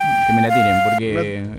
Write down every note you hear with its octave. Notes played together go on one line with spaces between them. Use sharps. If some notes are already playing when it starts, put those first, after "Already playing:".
Already playing: G5
F5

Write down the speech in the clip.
Que me la tiren, porque